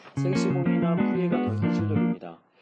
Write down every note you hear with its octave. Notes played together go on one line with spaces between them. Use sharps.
C#3
F3 A#3 C#4
C#3
F3 A#3 C#4
F3
G#3 B3 D4 F#4
F3
G#3 B3 D4 F#4
G#2
F3 A#3 D4
G#2
F3 A#3 D4